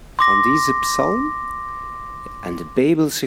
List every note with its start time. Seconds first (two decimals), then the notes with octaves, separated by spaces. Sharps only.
0.19 C6 D6 A#6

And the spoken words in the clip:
van deze psalm en de Bijbelse